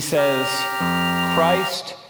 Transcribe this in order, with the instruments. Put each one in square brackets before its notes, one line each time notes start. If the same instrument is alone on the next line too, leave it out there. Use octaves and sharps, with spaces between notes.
[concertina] G4 A#5 F6
[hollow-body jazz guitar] F2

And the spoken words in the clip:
says, Christ